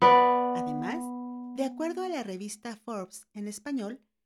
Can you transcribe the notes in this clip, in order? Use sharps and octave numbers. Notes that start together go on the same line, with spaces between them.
B3 B4 D5